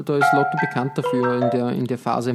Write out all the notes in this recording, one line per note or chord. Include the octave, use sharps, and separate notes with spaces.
F5 F#5 G#5 E6 F6
A5 G6 B6
B4 B5
A#5 D6 E6 G6
D5 E5 F5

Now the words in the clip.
da ist Lotto bekannt dafür in der, in der Phase.